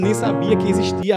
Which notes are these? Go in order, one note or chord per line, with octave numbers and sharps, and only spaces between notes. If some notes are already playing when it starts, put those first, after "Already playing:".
A#2 A#3
C#3 C#4
F#2 F#3
F#2 F#3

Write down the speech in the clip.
nem sabia que existia